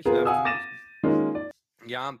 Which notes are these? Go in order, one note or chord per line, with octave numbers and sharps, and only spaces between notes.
B3 F4 G#4 A#4
F5 F#5 G#5 D#6 E6
D6 A6 A#6 D#7 E7
D#3 G#3 A#3 C#4 F4
D5